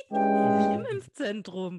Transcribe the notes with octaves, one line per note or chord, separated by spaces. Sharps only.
G2 E3 G#3 C#4 G5